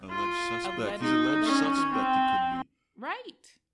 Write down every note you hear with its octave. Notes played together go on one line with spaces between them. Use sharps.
F4
D#4
C#4
C4